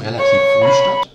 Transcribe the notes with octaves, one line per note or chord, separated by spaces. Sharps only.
C#5
B5